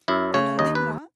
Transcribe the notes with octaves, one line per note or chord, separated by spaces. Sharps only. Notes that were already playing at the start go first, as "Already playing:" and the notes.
F#2 E4
C#3 C#5
D#2 D#5
B4